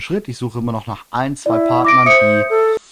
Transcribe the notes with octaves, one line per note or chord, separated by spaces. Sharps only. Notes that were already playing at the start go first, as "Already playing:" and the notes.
E4 D5
D6 A#6 D7
C5 E5 D#6 C#7
A4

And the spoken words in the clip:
Schritt. Ich suche immer noch nach ein, zwei Partnern, die